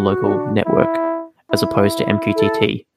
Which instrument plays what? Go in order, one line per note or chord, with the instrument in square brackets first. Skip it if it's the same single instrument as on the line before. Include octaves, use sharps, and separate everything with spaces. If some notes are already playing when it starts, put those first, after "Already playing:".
Already playing: [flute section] F#4
[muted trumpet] D4
E4
E4
[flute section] A4